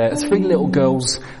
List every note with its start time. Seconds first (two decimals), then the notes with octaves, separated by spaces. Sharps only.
0.12 D4
0.32 F#3
0.52 C4
0.73 C4